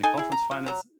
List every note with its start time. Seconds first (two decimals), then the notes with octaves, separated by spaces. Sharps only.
0.03 D#4 A4 G#5
0.17 E4 G#4
0.32 A#5
0.51 F3
0.66 F#3 A#5